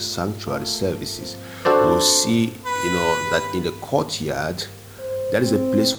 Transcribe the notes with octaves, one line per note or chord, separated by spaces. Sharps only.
D4 F#4 A4 C5 D5
B4
C5
C4